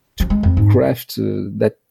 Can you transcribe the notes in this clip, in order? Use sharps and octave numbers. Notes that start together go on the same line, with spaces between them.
F3
G#3
F2
G#2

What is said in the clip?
to craft that